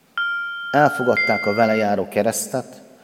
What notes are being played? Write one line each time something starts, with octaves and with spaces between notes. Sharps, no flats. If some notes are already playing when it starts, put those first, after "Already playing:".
F6
C7